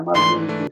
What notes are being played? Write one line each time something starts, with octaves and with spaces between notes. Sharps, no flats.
G#2 E3 A3 D4 C6
E3 A3 D4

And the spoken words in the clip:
más bien que el